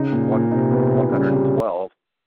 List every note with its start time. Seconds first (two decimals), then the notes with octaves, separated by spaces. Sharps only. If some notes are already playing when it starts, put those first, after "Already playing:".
Already playing: C#3 D#4
0.12 A#2
0.32 A#2
0.51 C3 D#4
0.71 B3
0.92 A#2
1.11 C#3 G3
1.31 C3